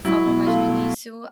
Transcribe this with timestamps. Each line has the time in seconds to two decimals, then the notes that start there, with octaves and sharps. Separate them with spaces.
0.05 F#3 E4
0.26 B2
0.46 A3 F4
0.67 B2